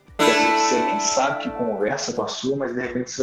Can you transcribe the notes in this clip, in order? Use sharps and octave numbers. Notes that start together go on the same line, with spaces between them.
A3 D4 E4